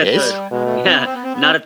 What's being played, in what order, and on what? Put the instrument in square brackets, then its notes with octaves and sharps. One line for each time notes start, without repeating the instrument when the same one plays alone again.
[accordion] G3
[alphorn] B2 [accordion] G#3
[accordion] A3
B3
C4
B3
C4
B3
C4
B3
C4